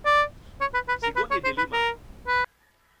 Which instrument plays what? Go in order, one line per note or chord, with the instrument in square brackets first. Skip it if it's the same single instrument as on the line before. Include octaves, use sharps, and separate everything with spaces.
[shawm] D5
C#5
B4
B4
A#4
B4
C#5
C5
B4
A#4
B4